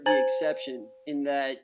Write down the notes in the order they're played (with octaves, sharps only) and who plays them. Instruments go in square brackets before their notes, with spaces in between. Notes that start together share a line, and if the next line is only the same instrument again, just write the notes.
[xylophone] C5 G#5 A#5 G#6 A6 F#7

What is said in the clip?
the exception in that